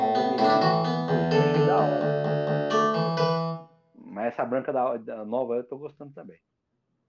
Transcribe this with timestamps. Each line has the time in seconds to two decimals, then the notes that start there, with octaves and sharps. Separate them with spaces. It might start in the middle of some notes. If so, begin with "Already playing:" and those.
Already playing: A2
0.15 B3
0.38 A2 E4
0.44 D4
0.50 E4
0.61 E3 F#4
0.85 B3
1.08 E2
1.31 D3 A4
1.54 D3
1.78 D2
2.01 D2
2.25 D2
2.47 D2
2.70 A3 D5
2.94 E3
3.17 E3 B4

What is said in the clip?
Um vermelhinho e um pretinho, achei da hora. Ah, Mas essa branca da, da, nova eu tô gostando também.